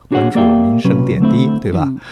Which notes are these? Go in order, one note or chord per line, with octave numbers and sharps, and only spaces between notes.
D4 F#4 G#4 C#5 F#5
A#3 G4 D5 E5 F5 G5
C3 F#3 C#4 B4
D3 A3 C4 E4